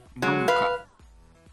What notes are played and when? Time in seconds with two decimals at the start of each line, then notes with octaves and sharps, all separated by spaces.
0.22 F#3 G#3
0.48 B4 F5